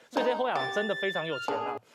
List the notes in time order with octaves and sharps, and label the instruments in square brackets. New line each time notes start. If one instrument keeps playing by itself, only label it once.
[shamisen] D#4
[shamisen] G4 [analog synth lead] A6
[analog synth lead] F6
[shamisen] D4 [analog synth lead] G#4